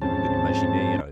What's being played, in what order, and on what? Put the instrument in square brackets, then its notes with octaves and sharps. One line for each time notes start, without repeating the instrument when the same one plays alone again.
[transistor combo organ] F2 G#2 C4 C#4 A5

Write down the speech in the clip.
de vue de l'imaginaire